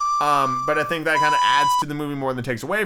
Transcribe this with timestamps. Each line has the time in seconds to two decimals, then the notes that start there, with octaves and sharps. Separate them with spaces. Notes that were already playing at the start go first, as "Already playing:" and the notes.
Already playing: D6
1.14 B5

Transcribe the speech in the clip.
Um, but I think that kind of adds to the movie more than takes away